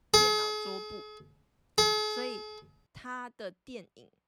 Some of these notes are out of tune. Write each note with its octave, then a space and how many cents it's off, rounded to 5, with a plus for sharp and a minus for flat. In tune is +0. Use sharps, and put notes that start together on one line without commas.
G#4 +40
G#4 +45